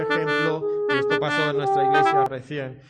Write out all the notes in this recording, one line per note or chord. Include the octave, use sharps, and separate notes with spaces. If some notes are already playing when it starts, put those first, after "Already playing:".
Already playing: A4
D4
D4
G#4
D4
C#4
D4
D4
G#4
G4
D#4
E4